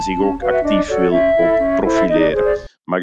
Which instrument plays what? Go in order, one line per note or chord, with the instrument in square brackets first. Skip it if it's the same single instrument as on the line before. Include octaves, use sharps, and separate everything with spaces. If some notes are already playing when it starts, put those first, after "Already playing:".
Already playing: [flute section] A5
C#4
F#4 B4 F5
E5
D4 D#5
F#4 A4 C#5 D5
C#4 E5
E4 A4
C#4
E4 A4 C5
E5
D#4 D#5
D5
G#4 C5 C#5
D5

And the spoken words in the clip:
zich ook actief wil op profileren. Mag